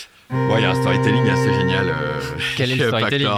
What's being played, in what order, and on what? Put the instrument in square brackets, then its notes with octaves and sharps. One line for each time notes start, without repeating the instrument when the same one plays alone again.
[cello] C3 A#4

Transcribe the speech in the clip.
Bon, il y a un storytelling assez génial. euh, Quel est le storytelling.